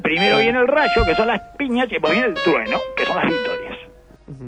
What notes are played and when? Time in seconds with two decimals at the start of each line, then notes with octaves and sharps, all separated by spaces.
0.18 G5
0.80 F5
2.05 D#5
2.36 C#5
2.66 C5
2.98 C#5
3.29 B4